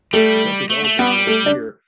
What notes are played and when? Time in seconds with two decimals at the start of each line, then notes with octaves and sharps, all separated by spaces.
0.13 G3 A3
0.70 A3
0.84 A3
0.99 G3 B3
1.27 A3
1.46 D4